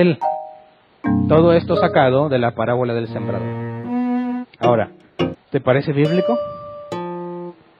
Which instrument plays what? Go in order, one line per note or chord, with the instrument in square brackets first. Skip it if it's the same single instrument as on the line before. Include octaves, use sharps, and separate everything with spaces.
[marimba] D#5 F#5 G5 A#5
F#2 B2 G3 A#3 C4 D4
G#4 D5 D#5 D#6
[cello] A#2
B3
[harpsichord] D#3 F#3 F4
F2 A#2 D#3 C4 D#4
[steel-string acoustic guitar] D5
F3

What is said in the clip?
él. Todo esto sacado de la parábola del sembrador. Ahora, ¿te parece bíblico?